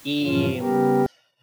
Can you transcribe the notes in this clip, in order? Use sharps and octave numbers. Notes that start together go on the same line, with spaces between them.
G2 A#2 E3 F3 C#4 F4
C#3 G3 B3 G4 A#4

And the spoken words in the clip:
Y